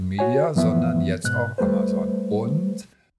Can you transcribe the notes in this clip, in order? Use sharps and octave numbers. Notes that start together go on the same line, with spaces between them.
F#4 C#5 G#5
F#2 E3 F3 B3 E5
G#2 B2 F#6
G3 A3 B4 C5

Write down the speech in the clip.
Media, sondern jetzt auch Amazon. Und